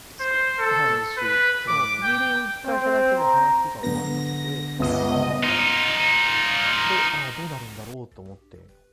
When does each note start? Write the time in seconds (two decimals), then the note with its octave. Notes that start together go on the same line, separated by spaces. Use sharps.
0.20 C5
0.58 A4
1.18 B4
1.68 D6
2.03 G5
2.65 C4
3.18 A#5
3.83 D3 B3 A#6
4.79 G1 C#2 B3 D#5
5.44 D#4 F4